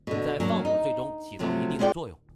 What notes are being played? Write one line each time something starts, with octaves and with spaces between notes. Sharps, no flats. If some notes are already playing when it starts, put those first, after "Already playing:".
B2 D3
F#3 A#3 C#4 D4
D#4
C3 F3 F#3 A3
G#3 E4 F4 B4 D5 G5